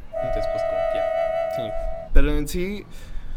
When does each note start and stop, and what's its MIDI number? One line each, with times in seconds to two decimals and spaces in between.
0.14 2.05 75
0.14 2.05 76
0.14 2.05 78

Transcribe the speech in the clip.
Entonces, pues como quiera. Sí. Pero en sí,